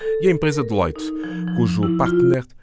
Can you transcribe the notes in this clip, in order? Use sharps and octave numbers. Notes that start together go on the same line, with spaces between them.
A4
A#4
D#4
F3
F3
E4
F4